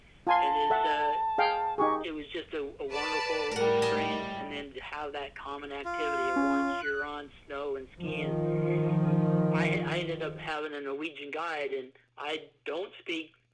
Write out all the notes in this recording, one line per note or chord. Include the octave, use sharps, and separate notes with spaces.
F4 G#5 A5 C6
A4 E5 F#5
G#4 F5 G5
D#4 G4 G#4 C#6
B4 D5 A5
A2 G3 A#4 F#5
D#5 G#5 A5
F4
C#4
F#6
D#3 F3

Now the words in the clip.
and is uh, it was just a, a wonderful experience. And then to have that common activity of once you're on snow and skiing, you, I, I ended up having a Norwegian guide, and I don't speak